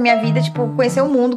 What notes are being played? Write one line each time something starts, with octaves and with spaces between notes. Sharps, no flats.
E5
D#3
D3
F2